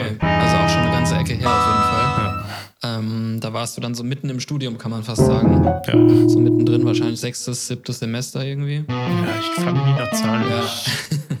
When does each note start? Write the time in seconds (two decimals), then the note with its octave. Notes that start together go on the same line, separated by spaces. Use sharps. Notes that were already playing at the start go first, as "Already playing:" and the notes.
0.22 E2 G2 E3 D#4 G#4
1.46 B3 D#5 D6 E6
5.18 D#1 C3 A3 G4 C5
5.42 F2 B2 D#3 E3 G#3
5.64 C#5 F#5
5.93 A#2 D#4 F4
8.89 B2
9.07 F3
9.28 E4
9.57 F3
9.75 C#3
9.97 D#5
10.12 A3
10.42 G4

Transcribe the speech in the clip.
Okay, also auch schon eine ganze Ecke her auf jeden Fall. Ja. Ähm, da warst du dann so mitten im Studium, kann man fast sagen. Ja. So mittendrin, wahrscheinlich sechstes, siebtes Semester irgendwie. ja, ich frage mich nicht nach Zahlen. Ja.